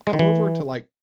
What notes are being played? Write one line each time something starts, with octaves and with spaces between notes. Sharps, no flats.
G#3
D#3
E3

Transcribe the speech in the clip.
come over to like